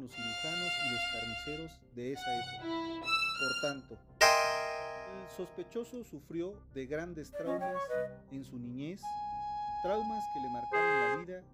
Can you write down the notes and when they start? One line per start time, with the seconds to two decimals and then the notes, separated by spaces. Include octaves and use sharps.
0.13 F5 F6
2.16 F#5
2.60 E4
3.05 E6
3.37 F6
4.21 A#4 D#5 E5 G5 G#5 C6
7.33 D5
7.46 C#4 D#5
7.60 C#5 G5
7.74 C#6
7.89 B4 D#5
9.02 G#5
10.73 G#4 C5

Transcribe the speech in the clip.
los cirujanos y los carniceros de esa época. Por tanto, el sospechoso sufrió de grandes traumas en su niñez, traumas que le marcaron la vida